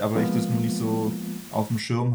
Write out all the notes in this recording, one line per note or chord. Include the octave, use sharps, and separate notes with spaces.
F3 G#3 A#3 B3 F4